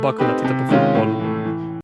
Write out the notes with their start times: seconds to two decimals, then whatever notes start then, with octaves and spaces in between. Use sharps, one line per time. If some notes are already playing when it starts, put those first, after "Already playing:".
Already playing: A3
0.18 C4 D#4 G4 B4
0.44 C3
0.69 D#3 G#3 C#4 F4
0.95 A2
1.19 E3 A3
1.45 E3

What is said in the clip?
bara kunna titta på fotboll